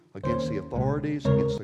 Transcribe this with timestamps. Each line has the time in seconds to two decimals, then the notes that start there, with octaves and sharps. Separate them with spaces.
0.23 D#2 D#3 A#3 C#4 C5
0.74 C2 A#2 G#3 C#4
1.25 D#2 C#3 G#3 C4 A#4 C#5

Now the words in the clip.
against the authorities, against the